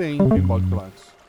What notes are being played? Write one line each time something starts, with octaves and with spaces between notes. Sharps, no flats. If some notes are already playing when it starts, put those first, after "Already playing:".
G3
C3
A3
F#2